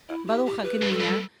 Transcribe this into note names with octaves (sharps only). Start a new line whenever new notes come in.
E4
G4
G4
B4
G2
A4
G2